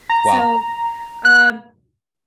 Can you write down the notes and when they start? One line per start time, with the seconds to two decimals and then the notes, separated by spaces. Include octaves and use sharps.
0.09 A#5
1.25 F#6